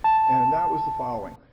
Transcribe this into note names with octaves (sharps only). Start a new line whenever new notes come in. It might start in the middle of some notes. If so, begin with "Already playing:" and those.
A5